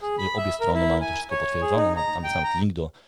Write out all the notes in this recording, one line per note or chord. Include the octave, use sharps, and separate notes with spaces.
G#4
B5
E5
A#4
E4
G#5
C#5
G#4
D#4
A#5
G5
A#5